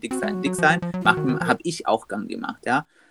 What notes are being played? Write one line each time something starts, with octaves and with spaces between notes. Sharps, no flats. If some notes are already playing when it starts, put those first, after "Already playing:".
C4 F#4
G#3
F#3
F#3
F3
F3
F3
F#3
F4
F3 F#4
D#3
D#3
F3
A#4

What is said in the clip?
dick sein, dick sein, habe ich auch gern gemacht, ja.